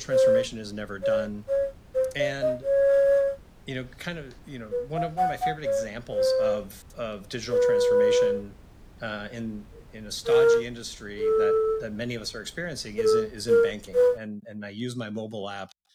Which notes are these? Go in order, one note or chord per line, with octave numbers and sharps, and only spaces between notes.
C5
C#5
C#5
C5
D5
D#5
C#5
B4
F5
F#5
F#5
C#5
C5
B4
A#4
A4
A#4
A4
A#4
B4